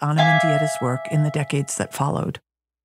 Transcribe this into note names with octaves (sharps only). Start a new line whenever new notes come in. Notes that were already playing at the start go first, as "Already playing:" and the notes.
E5 F5 G#5 D6